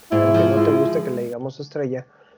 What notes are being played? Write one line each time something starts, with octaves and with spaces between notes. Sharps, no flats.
G#2 E4
F3
G#3 E4